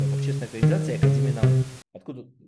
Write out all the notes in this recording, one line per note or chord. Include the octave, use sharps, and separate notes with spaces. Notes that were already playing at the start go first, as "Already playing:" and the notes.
Already playing: C#3
D#3
C#3
C3